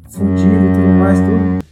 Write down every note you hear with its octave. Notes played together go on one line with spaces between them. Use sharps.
F#2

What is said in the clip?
fodido e tudo mais, tudo.